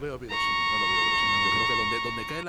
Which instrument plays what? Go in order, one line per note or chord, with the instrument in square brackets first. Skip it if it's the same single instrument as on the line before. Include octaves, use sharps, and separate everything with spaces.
[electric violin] A#5 C#6